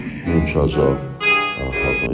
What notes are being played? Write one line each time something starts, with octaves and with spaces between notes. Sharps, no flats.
G2 E3 G#3
A2 F#3
G2 E3 G3 G#4
F#2 C#3 E3 G3 G#4